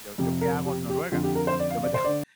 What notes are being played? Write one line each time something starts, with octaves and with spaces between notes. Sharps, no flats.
F2 C3 G4
A#4
G4
G4
F2 D3 F4
G4
A#4
C5
D5
F5
D5
C5
D3 D5